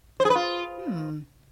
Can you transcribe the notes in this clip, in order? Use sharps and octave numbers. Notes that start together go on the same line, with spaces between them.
C5
G#4
B4
F4